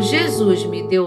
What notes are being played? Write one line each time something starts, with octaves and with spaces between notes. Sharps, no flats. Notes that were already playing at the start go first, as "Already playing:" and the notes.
Already playing: A2 G#3 F#4 G#4 A4
G#4
A2 G#3 F#4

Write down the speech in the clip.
Jesus me deu